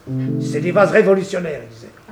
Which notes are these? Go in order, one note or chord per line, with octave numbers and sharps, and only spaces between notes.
C3
D#3 A3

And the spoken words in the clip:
C'est des vases révolutionnaires, il disait.